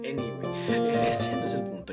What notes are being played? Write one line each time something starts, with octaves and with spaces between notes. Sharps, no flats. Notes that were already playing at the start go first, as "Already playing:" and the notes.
Already playing: A#3
C3 D5
F3 D5
A#3 D5
A#2 D#5
D5
D#5
A#2 D5
D5
G3